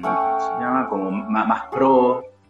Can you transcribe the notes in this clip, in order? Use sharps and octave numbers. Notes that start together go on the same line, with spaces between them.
A3 C#4 F#5 G5
F#4 G#4 A4